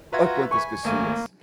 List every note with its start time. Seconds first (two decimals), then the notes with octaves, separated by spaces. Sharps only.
0.13 F4 F#4 B4 E5 A#5 G#6
0.51 G#5 B5 C#6
0.84 G#1 A3 A#3 D#7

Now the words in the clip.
olha quantas pessoas.